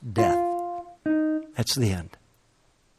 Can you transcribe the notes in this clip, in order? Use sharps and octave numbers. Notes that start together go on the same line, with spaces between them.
F4
D#4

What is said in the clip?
Death. That's the end.